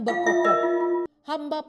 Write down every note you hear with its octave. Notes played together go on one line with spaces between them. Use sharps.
F4 F5
F4 E5
A#4 D#5
F4
F4